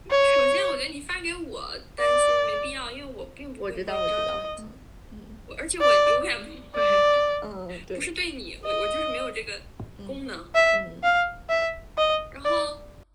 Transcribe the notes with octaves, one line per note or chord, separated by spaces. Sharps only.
C#5
D5
D#5
D5
D5
D#5
E5
F5
E5
D#5
D5